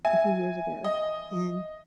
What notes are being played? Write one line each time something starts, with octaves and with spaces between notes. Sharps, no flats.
E5 G#5
D#5